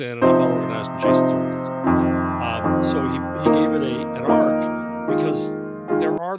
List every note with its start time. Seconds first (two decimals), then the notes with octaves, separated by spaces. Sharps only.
0.21 C3 F3 C4 D#4 C5
1.03 C3 F3 C4 D#4 C5
1.84 F2 D#3 C4
2.64 F2 D#3 C4
3.45 D#3 A#3 D#4 A#4 D#5
4.27 D#3 A#3 D#4 A#4 D#5
5.08 D#3 G#3 F4
5.88 D#3 G#3 F4